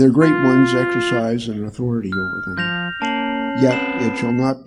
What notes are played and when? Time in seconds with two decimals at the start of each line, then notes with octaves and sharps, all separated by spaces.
0.21 F4
2.12 F6
2.57 F3 G6 A#6 F7
3.02 A#3 C#4 A5 C7 F#7
3.69 C4 B4 C7 E7